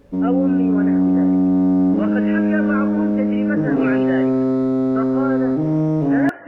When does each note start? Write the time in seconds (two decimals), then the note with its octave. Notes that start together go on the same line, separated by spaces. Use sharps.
0.12 F#2
1.93 G#2
3.56 D#3
3.66 C#3
3.75 C3
5.57 D#3
6.02 C#3